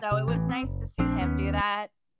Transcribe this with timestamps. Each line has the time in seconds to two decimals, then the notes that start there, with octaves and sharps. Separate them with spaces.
0.12 C3
0.28 A1 E3
0.49 C4
0.63 F#1
0.98 A#1 F3 C4 D4
1.21 D#2 B3 C#4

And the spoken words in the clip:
so it was nice to see him do that.